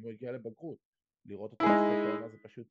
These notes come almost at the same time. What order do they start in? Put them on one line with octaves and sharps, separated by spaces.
E4 G#4 G#3 D#4